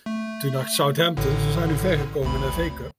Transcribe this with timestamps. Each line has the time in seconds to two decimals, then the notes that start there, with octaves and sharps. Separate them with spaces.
0.06 A3
1.17 A1 A2 D3
2.22 G#1 D2 B5